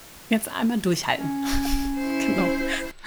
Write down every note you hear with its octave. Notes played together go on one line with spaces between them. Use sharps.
C#4
E4 C5